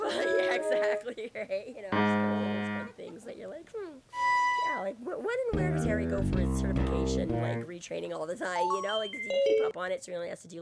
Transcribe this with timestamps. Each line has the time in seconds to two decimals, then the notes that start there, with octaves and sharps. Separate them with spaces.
0.01 D#4 F4 C5 D5
0.17 E4 F#4 C#5 G#6
0.56 D#4 G#4 D#5
1.92 G#2
4.15 B5
5.53 D#2
5.85 E2
6.18 G1
6.33 C2
6.76 C2
7.29 A#2
8.56 A5
8.70 C#6
8.89 G7
9.13 C7
9.30 C#5
9.46 A4